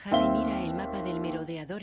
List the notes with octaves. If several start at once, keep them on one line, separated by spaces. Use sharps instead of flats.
D#2 C4 E5 F5 G7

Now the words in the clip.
Harry mira el mapa del merodeador